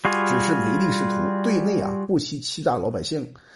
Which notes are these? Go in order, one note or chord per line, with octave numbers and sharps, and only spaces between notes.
G3 F4 F#4 G#4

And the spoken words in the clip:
只是唯利是图。对内啊，不惜欺诈老百姓。